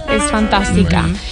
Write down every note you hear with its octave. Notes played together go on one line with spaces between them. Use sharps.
C#4
D4
C#4
A2 E3 G3 B3
B3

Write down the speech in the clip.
Ah, es fantástica.